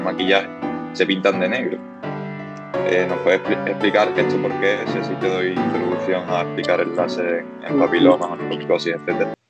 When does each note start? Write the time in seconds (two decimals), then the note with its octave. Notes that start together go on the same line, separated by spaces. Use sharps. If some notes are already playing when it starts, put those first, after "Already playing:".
Already playing: E3 B3 D4
0.18 F#5
0.27 E5
0.62 E3 B3 D4 G5
1.33 B2 G3 C#4 G5
2.03 D3 G3 D4 E5
2.39 E5
2.74 C#3 F#3 C#4 C#5
2.99 A4
3.09 B4
3.45 C#3 G3 C#4
3.81 A4
4.03 F#4
4.15 D3 F#3 B3 D4
4.50 G4
4.86 C#3 E3 A3
5.21 F#4
5.56 A2 E3 B3 G4
5.74 A4
5.92 C#5
6.28 D3 A3 D4
6.63 D5
6.98 B2 F#3 A3 C#4
7.69 E3 A3 D4 D5
7.78 A4
7.87 G4
7.96 F#4
8.04 G4
8.39 D3 A3 D4 F#4
9.10 E3 A3 C#4 G4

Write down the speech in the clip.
maquillaje, se pintan de negro. Eh, ¿Nos puedes explicar esto por qué? Y así te doy introducción a explicar el láser en, papilomas, onicomicosis, etcétera.